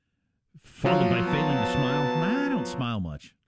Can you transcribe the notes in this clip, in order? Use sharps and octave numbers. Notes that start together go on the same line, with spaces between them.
F3 F#3 F4
B3 A5